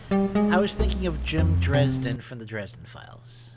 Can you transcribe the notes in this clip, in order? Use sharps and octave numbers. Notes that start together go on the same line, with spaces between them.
G3
G#3
B1
F2
C3